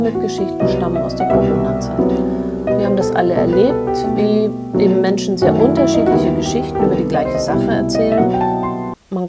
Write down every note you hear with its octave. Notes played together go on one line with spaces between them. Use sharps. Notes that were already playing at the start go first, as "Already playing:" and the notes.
Already playing: A2 E3 B3
F#4
E4
C2 C3 F#3 B3 D#5
E5
F#5
C2 B2 G3 B3 E5
C2 C3 F#3 B3
B2 G3 B3 D#5
C5
A4
C2 B2 G3 B3 A4
B4
A4
G4
B2 A3
B2 F#3 A3
F#2 D#3 A3 F#4
E4
E4
D#4
F#4
D#2 D#3 G3 B3 E4
G4
G4
C2 C3 D#3 G3 B3 A4
D#5
C5
D#5
C2 B2 G3 B3 E4
E4
D#5
E5
B2 F#3 B3 F#5
G5
A5
C6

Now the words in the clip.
mit Geschichten stammen aus der Corona-Zeit. Wir haben das alle erlebt, wie eben Menschen sehr unterschiedliche Geschichten über die gleiche Sache erzählen. Man